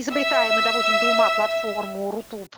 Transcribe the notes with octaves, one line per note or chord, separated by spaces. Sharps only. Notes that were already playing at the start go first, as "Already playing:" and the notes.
E5 E6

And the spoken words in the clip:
изобретаем и доводим до ума платформу Рутуб,